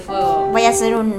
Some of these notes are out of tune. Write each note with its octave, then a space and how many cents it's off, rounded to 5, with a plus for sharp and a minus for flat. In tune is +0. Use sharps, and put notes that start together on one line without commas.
G4 +0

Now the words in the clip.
fuego. Voy a hacer un,